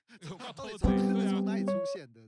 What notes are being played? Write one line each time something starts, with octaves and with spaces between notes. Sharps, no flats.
G3 B3 C4 G4
C#5